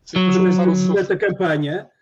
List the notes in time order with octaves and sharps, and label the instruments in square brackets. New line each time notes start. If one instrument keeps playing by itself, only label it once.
[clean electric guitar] F#3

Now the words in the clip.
Sim, depois durante, começaram durante a campanha.